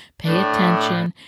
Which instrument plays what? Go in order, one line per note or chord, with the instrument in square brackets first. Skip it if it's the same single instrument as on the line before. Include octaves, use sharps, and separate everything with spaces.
[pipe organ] A2 A3 D4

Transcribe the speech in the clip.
pay attention.